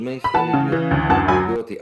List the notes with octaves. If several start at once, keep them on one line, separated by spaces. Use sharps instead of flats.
B5
E3 F#5 A5
C#3
E3
D2
F#2 F#5 A5
F#3 G#5 B5